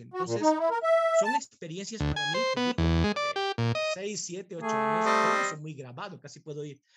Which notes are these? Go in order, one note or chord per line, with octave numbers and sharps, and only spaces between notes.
F#4
A#2
D#4
E4
A#4
E5
A5
D2
G#5
C5
B3
E2
G#3
D5
G4
A#2
D#5
A3 G#4
G3 C4 D#5